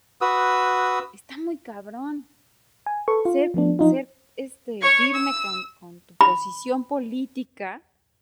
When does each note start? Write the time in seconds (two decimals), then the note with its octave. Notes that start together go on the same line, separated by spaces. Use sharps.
0.21 F#4 B4 D#6 E6
2.86 G#5
3.08 A4 B4 C#6
3.25 F4
3.54 F3 A3 B3 D4
3.79 F3 D#4 F4
4.82 C#5 C#6
5.15 E6
6.21 B5